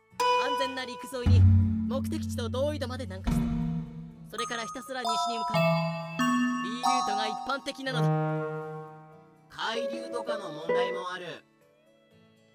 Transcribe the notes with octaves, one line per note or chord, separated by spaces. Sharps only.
B4
F#2 A3
E3 A#3
D#6
F5 B5 E6
E3 E5 E7
B3 C#6 F7
F#5 G5 A#5 C#6 D#6
D#3
C#5
E4
D5
B4